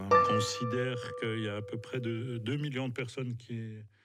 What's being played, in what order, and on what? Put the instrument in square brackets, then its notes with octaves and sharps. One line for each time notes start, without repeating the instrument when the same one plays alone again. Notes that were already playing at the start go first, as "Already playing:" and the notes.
[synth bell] B4 [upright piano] D6 A6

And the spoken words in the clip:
Hein. On considère qu'il y a à peu près de 2 millions de personnes qui,